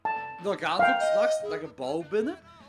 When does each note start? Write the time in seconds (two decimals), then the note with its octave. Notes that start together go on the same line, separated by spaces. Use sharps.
0.05 A5
0.79 F5 G5
1.00 D#5
1.43 G#4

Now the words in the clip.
dan gaan ze ook s'nachts dat gebouw binnen.